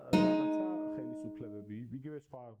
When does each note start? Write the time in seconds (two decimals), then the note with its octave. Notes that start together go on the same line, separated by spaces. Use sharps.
0.13 G#3 D#4